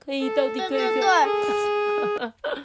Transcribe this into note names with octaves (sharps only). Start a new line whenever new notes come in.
A4
A4
G#4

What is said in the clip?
可以，到底可以？对对对。